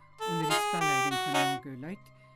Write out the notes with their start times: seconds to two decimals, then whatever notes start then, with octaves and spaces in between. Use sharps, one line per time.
0.21 A4
0.42 A4
0.50 D#4 F4 G#4
0.81 G4
1.10 F#4
1.34 C#4 D#4 F#4